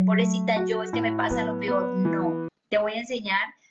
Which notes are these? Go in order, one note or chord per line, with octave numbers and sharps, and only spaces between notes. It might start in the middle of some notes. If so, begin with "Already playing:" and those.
Already playing: F#3
A3
F#4
A2
F#3 B3
B3
E3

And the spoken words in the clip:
pobrecita yo, es que me pasa lo peor. No, te voy a enseñar